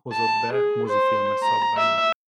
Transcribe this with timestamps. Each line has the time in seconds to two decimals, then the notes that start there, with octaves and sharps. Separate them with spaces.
0.13 A5
0.54 G#4
0.88 C5
1.43 A#5
1.77 E5